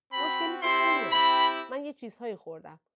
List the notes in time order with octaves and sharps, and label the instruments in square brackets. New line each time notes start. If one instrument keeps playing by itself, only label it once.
[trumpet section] C4 F#4 B5
C4 E4 G4 C6
C4 E4 G4 B5